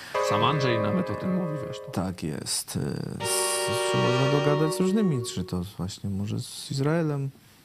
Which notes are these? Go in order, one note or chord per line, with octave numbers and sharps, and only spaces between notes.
G#4 C5 D5 D#5 B5 C#6
G3 F#4 A#4